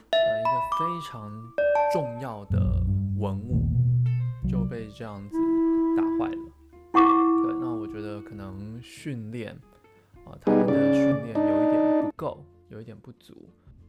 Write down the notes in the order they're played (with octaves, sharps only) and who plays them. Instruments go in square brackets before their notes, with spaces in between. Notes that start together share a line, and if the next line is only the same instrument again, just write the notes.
[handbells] E5
B5
D6
D5
A5
[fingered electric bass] F#2 A#2 F#3
A#1 F2
G2
A1 D#2 A#2 A3
B2
C2 F#3
[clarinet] E4
[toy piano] E4 F#5 C#6 D6
[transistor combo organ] G3 B3 D#4 G#4
C#3 D5
D4 D#4